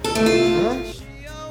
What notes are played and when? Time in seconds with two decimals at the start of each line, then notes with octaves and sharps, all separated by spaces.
0.04 A4
0.15 A3
0.26 F4